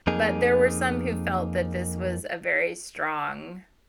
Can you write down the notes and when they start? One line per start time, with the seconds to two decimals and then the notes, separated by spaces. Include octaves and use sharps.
0.07 F2 A#3 D#4 G#4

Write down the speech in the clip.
But there were some who felt that this was a very strong